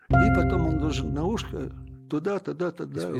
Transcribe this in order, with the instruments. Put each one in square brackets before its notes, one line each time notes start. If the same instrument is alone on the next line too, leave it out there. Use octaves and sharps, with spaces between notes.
[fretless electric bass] B1 F2 [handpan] C3 F5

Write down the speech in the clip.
и потом он должен на ушко туда, туда, туда.